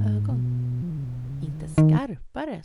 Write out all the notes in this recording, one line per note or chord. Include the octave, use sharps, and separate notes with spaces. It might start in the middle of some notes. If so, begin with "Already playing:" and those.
Already playing: G#2
B2
F3
D#3
C#3
B2
C#3
D#3
D#3